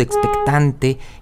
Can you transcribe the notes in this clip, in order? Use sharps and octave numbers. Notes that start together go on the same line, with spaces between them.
G#4